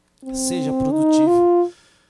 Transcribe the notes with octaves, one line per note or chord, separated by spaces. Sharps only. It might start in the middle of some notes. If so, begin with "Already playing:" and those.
C4
D#4
F4